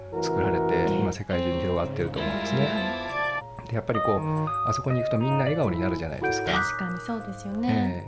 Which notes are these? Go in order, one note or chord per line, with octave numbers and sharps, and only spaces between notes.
A1 E3 F#4 A#4
C4
G#2 C#3
G3 G#3 E4 F4 A#4
B3 A5 D6 G#6
D5 A5
D#5
D#3
D#6
D#5
D#4
D5
E4
E4 F#4 A4 F#5 G6 D7
D6 D#6 F#6 G6 B6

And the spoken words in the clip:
作られて、今世界中に広がってると思うんですね。はい、でやっぱりこうあそこに行くとみんな笑顔になるじゃないですか。確かにそうですよね。